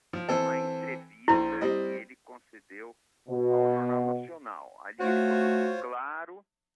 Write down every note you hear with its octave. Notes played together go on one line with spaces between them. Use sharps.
F3
E3 C4 A4
A#1 E4 C5
G3 C4 D#5
B2
A3 F4 F#4 C5 C#5